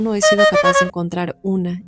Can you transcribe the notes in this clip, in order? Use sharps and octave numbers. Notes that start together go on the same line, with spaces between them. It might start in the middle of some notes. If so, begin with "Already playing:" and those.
D#5
D#5
D5
C#5
C#5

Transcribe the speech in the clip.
no he sido capaz de encontrar una.